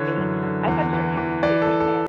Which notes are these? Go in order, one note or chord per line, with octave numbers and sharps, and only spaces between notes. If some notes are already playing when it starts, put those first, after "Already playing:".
Already playing: D3 E3 C#5
F#2
D3
E2
E3
E3
E3 D5
A4
E3
A4